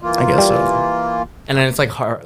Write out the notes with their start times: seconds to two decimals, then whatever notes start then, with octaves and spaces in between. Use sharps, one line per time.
0.02 E3 A#3 F4
0.38 G3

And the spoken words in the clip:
I guess so. And then it's like hard.